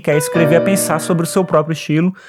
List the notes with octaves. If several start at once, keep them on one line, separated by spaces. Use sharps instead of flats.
B4
B2 A#3 D#4 D5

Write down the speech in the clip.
quer escrever a pensar sobre o seu próprio estilo,